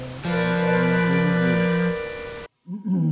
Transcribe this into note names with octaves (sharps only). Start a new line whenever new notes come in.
F3 A#4 B4 D5